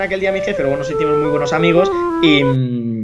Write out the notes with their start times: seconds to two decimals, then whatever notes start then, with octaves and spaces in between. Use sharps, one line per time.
0.22 D5
0.51 D5
0.57 C5
0.91 A4
1.25 B4
1.59 A4
1.75 G4
1.92 F4
2.10 E4
2.26 G4
2.40 B4